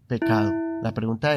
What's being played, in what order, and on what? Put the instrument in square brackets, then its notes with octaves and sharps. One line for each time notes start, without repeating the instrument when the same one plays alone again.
[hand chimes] E4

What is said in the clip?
pecado. La pregunta